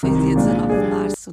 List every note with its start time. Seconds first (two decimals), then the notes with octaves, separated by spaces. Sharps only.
0.03 C2 C3 D#3
0.35 A#2 G#3 D4
0.70 G3 D4 G#4